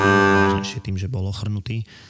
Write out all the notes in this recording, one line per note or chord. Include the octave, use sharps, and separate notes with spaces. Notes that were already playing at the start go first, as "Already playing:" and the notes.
Already playing: G2